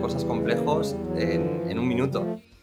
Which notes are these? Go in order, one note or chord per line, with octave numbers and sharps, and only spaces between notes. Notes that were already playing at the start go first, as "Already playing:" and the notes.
Already playing: E2 G3
E3
C#3 G#3
A#3
E2
G#3
E2 G3
F#3
E3
F3
D3
F#2
F3
F#2 F#3
G3
F3 G3
A3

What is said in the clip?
cosas complejos en, en un minuto.